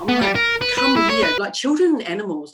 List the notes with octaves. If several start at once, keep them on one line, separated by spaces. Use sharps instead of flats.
B3
G3
A#4
B4
B4
E4
C#5
B4